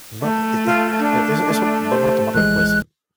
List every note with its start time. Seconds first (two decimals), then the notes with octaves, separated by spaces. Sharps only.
0.23 A3
0.65 F4
0.99 D4
1.46 A3
1.91 G4 C5
2.34 A#1 E3 G#3 F#6